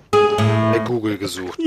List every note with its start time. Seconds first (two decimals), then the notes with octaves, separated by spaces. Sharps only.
0.13 G#4
0.38 A2